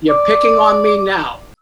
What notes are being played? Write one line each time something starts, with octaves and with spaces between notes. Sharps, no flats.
D5